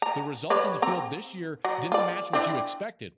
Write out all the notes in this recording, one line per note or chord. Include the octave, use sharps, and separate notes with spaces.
A#5
G3 B4 C#5
C4 A#5
F#3
F4 D5
C4 D4 E4